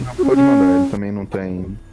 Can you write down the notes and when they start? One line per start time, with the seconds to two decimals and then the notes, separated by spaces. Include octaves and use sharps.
0.18 F#4
0.24 C#4
0.30 G4
0.35 C#4